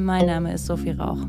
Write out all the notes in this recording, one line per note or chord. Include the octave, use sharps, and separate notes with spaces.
F3